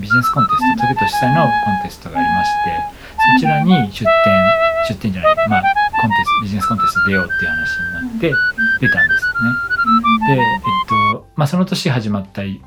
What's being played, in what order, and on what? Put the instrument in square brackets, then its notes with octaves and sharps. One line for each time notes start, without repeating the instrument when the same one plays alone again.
[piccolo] F6
E6
E6
D#6
A5
G#5
A5
G#5
G#5
A5
G5
F#5
E5
D#5
E5
F#5
G5
G#5
A5
A#5
D6
E6
E6
F6
F#6
G6
F#6
G6
G#6
A6
G6
F#6
F6
F#6
F6
E6
D6
A5
A#5
C6
C#6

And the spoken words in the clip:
ビジネスコンテスト、うん。東京都主催のコンテストがありましてそちらに出展出展じゃないや。まあコンテストビジネスコンテスト出ようっていう話になってうん。出たんですね。うん。で、えっとまあ、その年始まった